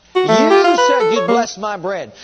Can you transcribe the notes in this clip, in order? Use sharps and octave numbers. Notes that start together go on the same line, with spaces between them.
F#4
A3
G4
F4
B4
A4
C#5
A#3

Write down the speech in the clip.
you said you'd bless my bread.